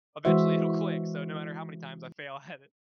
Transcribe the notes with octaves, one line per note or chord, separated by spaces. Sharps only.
E3 G#3 E4 F#4 C5 E5